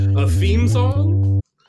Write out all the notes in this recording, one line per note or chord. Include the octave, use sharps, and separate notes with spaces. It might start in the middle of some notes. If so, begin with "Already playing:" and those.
Already playing: G2
E2
G2
E2
G2
A2
G2
G2